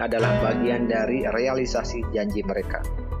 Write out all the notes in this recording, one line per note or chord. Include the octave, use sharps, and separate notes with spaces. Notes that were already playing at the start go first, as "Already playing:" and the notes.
B2 F#3 G#3